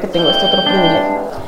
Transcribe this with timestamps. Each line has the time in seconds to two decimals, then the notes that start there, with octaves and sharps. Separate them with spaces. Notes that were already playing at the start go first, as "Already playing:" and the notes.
0.17 B2 A3 G4 G6 G7
0.66 E3 G#3 D4 G5